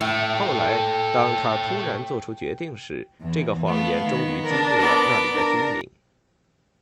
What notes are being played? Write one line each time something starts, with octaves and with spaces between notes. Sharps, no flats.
A2 A4 C#5 G5
E2 E3
A3 B3 F5
D#3
D4 A#4
B3 D6
D4 A#4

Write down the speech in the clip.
后来，当他突然做出决定时，这个谎言终于激怒了那里的居民。